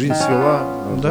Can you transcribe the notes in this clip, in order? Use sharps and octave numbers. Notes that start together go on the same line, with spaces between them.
D#3
C#4
B3
F4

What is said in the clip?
Жизнь свела, э, Да.